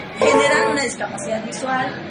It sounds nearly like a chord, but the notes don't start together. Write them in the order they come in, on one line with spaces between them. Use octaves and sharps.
C5 A#4 C#5 A4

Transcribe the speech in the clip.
generan una discapacidad visual,